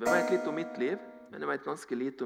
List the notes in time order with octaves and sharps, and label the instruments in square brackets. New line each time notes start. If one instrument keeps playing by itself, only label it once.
[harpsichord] A#3 B3 D#4 F5